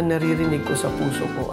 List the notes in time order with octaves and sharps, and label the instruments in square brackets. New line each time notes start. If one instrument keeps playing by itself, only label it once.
[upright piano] B3 [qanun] F4 F5
[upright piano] A2 [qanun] F4 F5
[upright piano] F#3 [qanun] G4 G5
[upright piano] D4 [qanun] F#5
[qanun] G5
[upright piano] B3 [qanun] F#4 F#5